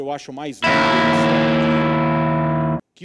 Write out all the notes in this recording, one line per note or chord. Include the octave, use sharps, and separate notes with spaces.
D#2 E4